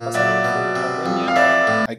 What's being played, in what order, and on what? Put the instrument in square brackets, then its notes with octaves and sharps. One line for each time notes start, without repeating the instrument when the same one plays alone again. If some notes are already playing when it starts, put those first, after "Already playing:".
Already playing: [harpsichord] A#2
[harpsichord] F#3 [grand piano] D5 E5
[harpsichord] B2
C3
F2
[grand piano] F5
[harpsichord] E3 [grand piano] D5 E5
[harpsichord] A2